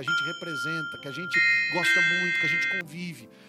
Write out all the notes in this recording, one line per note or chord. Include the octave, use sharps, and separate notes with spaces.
F6 G7
A#6 C7 D#7
G6 A#6 C7 E7 G7